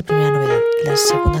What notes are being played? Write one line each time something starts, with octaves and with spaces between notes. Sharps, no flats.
G#4
G#4
A#4
G#4
G#4
F4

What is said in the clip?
la primera novedad. La segunda